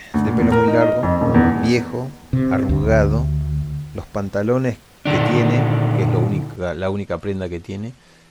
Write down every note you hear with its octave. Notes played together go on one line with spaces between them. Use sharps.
D2
A#2
E2
A#4
D#4
D#5
F2
D#1
E2
C3
D2
A#2 D3 D#3 D4